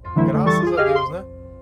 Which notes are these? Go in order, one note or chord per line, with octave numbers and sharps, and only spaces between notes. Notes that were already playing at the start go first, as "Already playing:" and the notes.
D3 E3 F#3 A3 E4
D3 A3
E3 G3 A4 C#6 A6
F4 G#4
G4 G#4 D#5 F5 F6
C6